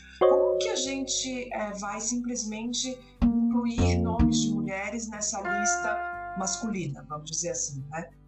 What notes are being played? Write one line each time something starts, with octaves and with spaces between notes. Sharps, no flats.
F#4 C5 C#5 D#5
A#3
F2
D#3 A#3
F4 F5